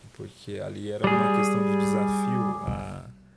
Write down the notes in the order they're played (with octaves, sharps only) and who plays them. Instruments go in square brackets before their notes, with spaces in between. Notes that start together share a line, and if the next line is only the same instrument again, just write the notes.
[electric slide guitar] G3 G#4